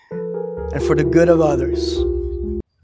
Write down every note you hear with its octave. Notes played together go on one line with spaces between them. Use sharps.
F3 A4 B4
G#4 A#4
D2 G#4 A#4
G#4
F4 G4
F3 E4 F#4
E4
D2 F4
E4 F#4
B1 F4 G4
G#3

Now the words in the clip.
and for the good of others.